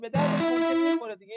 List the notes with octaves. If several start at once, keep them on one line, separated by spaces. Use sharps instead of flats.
E3 G#3
E4 E5